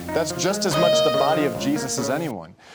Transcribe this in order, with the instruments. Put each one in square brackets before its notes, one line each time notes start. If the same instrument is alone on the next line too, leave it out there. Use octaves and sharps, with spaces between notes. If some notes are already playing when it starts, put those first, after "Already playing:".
Already playing: [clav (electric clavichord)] F2
D#4
F3
G#3
[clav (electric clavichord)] C#2 [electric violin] D#5
[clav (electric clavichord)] A#3
C#3
F3
C#2
A#3
C#3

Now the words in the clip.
That's just as much the body of Jesus as anyone.